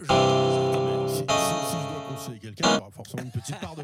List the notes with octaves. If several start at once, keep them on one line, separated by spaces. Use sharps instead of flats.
G2 C3 E3 G3
C#3 A3 D#5 D#6
E3 G#3 A#3 B3 C#4 D#4